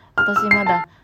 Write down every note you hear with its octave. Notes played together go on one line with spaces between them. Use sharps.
F6
E6
C7
A5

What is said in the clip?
私まだ